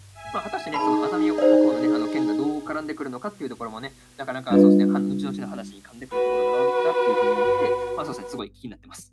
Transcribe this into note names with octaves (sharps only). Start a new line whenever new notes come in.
E5 G#5
D#4 G#4 A5 B5
C5 D5
G3 D4 F4 B4 D#5
F#4 B4